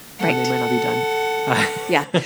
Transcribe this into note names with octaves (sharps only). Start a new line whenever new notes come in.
A4 F#5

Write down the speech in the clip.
when Right. they might not be done. Yeah.